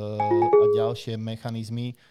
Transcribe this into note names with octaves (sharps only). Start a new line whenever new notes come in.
G#5
F4
G#5
G#4